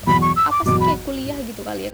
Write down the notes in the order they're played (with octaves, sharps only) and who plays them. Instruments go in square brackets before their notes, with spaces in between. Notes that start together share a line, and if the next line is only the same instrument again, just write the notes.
[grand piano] E2 B2 F#3 [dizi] B5
[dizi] C#6
E6
D6
[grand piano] E2 B2 F#3 [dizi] D6
[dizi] B5